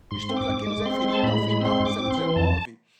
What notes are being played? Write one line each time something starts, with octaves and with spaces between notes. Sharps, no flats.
G#2 C6
C4
D6
G#2
D6
G#3
C4 C6
G#3
A5
A2 B5
G#3
C4 C6
G#2
D6
C4
C6
E3
F2 A5